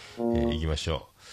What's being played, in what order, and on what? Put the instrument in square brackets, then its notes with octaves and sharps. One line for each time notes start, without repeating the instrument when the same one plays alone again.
[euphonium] A#2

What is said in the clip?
えー行きましょ